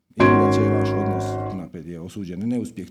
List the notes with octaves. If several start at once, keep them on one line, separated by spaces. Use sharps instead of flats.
G#1 C#4 F#4 C6 G#6 D7